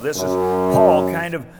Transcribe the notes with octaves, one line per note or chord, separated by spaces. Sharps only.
F#2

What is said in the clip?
This is Paul kind of